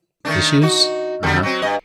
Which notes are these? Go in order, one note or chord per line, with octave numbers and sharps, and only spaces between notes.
D#3 A3 D4
D#4 F#4
D3 D#3 G3
F#3 C4
G2 D#5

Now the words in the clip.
issues. Uh huh.